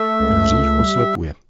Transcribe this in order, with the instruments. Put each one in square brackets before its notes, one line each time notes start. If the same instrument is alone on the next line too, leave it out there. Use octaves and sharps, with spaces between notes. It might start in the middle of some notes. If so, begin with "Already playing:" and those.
Already playing: [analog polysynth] A3 [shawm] E5
[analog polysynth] C#2
C#2
G3